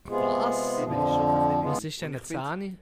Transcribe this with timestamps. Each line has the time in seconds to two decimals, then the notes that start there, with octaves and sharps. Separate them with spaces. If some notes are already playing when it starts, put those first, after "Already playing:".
0.07 C3 G#3 B3 F4 G#4
0.83 F2 D3 F3
1.61 G#3 B3 F4